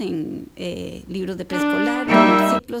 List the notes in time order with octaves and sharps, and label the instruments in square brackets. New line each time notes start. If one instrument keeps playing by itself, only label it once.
[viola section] D4
[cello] G3 [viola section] A#3 D#4 E5